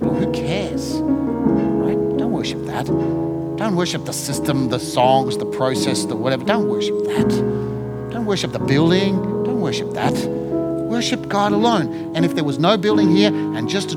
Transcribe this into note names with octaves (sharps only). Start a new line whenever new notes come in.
D#2 C#3 E3 B3
C#4
D#4
C#4
A#3
C#2 C#3 E3 A#3
G#3
C#4
E2 C#3 E3
E2 D#3
G#3
G#2 E3 F#3
G#3
C#2 B2
E2 B2 F#3
G#3
F#3
G#3
A#3
C#2 C#3 E3 B3
E4
G#2 E3
C#4
G#2 D#3
F#4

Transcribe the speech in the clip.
belong. Who cares? Right? Don't worship that. Don't worship the system, the songs, the process, the whatever. Don't worship that. Don't worship the building. Don't worship that. Worship God alone. And if there was no building here and just a